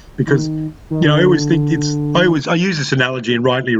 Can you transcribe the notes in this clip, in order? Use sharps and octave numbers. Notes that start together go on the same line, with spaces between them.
D#3
D#3
D3
D#3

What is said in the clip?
because you know I always think it's I always I use this analogy and rightly or